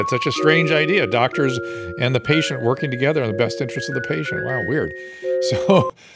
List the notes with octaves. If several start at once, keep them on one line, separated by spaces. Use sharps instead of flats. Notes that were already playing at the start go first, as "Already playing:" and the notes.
Already playing: C#6
D#4 F#4 A#4 C#5 D#6
F4 A#4 C#5 F6
F6
D#4 A#4 C#5 F#6
G#6
G#6
F4 A#4 C#5
G#6
F#6
F6
F#4 C5 F#6
G#6
A#6
A#6
F#4 C5
C6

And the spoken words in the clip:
It's such a strange idea. Doctors and the patient working together in the best interest of the patient. Wow, weird. So,